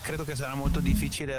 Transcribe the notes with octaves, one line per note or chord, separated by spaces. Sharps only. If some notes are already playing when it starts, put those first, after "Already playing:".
F3
G#3